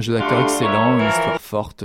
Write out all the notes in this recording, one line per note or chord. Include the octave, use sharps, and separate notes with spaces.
D3 G3 A3 F4 F#4 C6
A#4 C#5 E5
E3 F3 E4 A#4